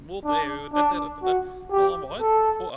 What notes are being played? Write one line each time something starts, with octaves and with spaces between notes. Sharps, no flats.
D4
D4
F#4
G4
A4